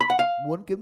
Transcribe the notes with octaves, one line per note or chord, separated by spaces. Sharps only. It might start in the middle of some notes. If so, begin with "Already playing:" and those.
B5
F#5
F5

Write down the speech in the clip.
Muốn kiếm